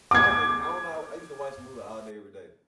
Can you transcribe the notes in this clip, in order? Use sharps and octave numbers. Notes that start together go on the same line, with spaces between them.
D6 G#6